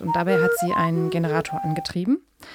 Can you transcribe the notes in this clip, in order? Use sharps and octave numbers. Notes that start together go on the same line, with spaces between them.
A#5
A#4
F5
C6
F#4
A4
G5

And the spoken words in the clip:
Und dabei hat sie einen Generator angetrieben.